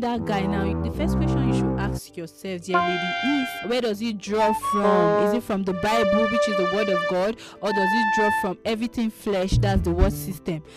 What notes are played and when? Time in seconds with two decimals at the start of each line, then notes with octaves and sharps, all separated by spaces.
0.16 E2
0.96 C2
2.74 F4 F5 G5
4.38 A5
4.62 C#6
4.83 G#3 C6
5.69 D5
7.68 A5
9.52 A#1
9.76 E2
10.01 D3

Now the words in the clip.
that guy now, the first question you should ask yourself, dear lady, is where does it draw from? Is it from the Bible, which is the word of God, or does it draw from everything flesh, that's the word system?